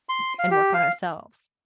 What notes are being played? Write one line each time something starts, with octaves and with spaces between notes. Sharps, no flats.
C6
F5
G4
F5